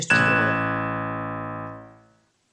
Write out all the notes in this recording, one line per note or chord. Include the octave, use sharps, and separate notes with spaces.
A1 F#6 G#6 E7